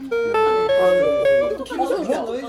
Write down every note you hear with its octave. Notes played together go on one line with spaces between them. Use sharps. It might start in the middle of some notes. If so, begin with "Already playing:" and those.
A#4
A4
C#5
D5
C#5
D5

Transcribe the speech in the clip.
なん。かねあのうん。本当だ。